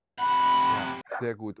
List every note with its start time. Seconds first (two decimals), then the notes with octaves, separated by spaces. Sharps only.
0.18 C3 F#5 B5